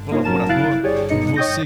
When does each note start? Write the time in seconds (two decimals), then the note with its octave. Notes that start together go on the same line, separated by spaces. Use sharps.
0.11 A#3 D#4 F4 A#4 C#5
0.24 F#2 F#3 A#4 A5 E7
0.49 C#3 E4 F5 F#6 A6 D7
0.83 G4 G#4 C#5 D5
1.09 G#1 B2 D#4 D#5 C#7
1.36 C#5 D#5 G5 D#6 G6 A#6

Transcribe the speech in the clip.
colaborador, você